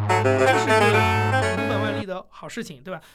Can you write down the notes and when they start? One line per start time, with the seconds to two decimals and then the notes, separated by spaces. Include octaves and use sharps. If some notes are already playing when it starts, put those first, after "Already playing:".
Already playing: G#2
0.08 F#3 A3
0.23 C3
0.38 C3
0.46 C4
0.52 A2 F#3 A3
0.67 G#2 A3
0.80 A2 G#3
0.93 G#2 F#3 A3
1.03 F#2
1.15 G#2
1.32 C4
1.42 F#2 A3 C#4
1.57 G#2 A3 C#4
1.72 G#2